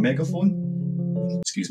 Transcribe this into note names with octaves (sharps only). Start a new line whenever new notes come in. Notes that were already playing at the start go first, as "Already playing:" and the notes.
Already playing: C#3 F3 F#3
C#3
F#3
F3
C#3
C#3
F3
F#3 A4 C#5